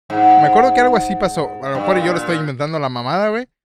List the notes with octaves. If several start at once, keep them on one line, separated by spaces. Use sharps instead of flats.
G#2
G2
A#2
A#2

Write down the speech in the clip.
Me acuerdo que algo así pasó. A lo mejor yo le estoy inventando la mamada, güey.